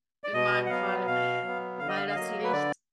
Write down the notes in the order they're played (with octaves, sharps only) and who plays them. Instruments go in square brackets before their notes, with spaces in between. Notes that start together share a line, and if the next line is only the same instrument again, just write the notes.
[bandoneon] D5
B2 D#5
F#5
F#3 B3 F5
B2 F5
F#3 B3
D3 F5
D#5
F5
F5
F#3 A#3 D#5
B4
D3 D5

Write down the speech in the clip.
in meinem Fall, weil das Licht